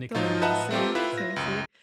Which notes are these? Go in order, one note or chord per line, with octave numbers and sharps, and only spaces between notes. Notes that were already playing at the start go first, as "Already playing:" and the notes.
F3 F#3 D#4 F4
B4 D#5 E5 F#5 A5 A#5
A3 C4 F4 G4
E4 F4 B4 E5
A#6
C#2 F#2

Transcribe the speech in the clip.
nicknames, não é? Sim, sim, sim,